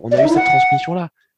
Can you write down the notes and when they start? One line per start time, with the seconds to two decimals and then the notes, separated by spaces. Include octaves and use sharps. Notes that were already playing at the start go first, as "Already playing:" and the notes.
0.11 D5
0.18 E5
0.24 D#4
0.30 E4
0.36 F#5